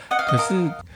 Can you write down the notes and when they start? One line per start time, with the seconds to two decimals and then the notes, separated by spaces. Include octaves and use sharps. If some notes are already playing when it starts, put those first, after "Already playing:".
0.11 D#5 F#5
0.19 F5
0.28 D#5
0.38 A#4 F5